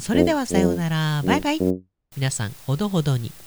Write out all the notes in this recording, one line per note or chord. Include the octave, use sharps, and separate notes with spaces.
F2
F2
F#2
F#2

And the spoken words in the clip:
それではさようなら。バイバイ。皆さん、ほどほどに。